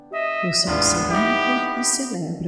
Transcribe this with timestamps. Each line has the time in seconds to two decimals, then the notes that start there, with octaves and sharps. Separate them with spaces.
0.14 D#5 E5
0.67 E1 A1 B3 D4 F4
1.10 D#4 E4 G4